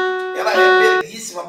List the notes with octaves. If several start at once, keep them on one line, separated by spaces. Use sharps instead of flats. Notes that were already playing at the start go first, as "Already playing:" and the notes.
Already playing: F#4
F#4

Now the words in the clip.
ela é belíssima